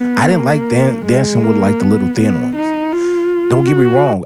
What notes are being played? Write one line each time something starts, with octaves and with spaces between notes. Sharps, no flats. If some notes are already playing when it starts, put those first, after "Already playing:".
Already playing: B3
A#3
G#3
A#3
B3
B3
D#4
F4
F#4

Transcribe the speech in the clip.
I didn't like dan- dancing with like the little thin ones don't get me wrong.